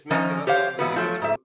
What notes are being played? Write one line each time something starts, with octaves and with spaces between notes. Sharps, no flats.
D#3 F3 C#4 D#4 D#5
G4 C5 C#5 F5
G#2 E3 B3 F#4 B4
F3 F#3 A3
G#2 E5